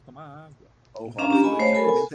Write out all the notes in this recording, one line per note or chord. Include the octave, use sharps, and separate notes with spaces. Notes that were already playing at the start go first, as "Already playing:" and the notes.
C#4 D4 F5 A#5
C#4 G4
D#5 G#5 B5
A3 C5 C#5 F5
A4 A#4 G#5 B5
G#5